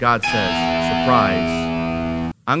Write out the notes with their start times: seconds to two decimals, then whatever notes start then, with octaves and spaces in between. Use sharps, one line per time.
0.24 E2 G#5